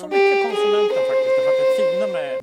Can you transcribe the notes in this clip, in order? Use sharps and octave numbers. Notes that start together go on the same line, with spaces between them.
G4
G#4
C5